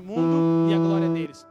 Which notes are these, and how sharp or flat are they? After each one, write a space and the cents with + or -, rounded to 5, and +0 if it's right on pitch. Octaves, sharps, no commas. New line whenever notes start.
E3 +5